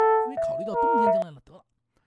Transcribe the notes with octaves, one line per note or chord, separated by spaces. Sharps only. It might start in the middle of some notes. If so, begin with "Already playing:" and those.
Already playing: A4 F#5
E5
A#4
E5